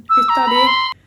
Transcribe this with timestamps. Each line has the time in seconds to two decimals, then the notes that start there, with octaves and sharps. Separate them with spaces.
0.10 E6
0.29 A#5
0.47 B5
0.67 C6